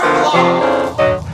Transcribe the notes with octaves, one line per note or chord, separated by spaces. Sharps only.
D3 F3 A#3 B3
C3 F3
F2 C#3 D4 E4 C5 C#5
D3 F#3 D#5